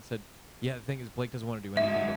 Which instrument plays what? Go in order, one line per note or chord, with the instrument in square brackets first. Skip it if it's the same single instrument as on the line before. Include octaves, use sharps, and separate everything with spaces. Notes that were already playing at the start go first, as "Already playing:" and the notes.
[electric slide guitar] G#3 D#4 F#4 [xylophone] E5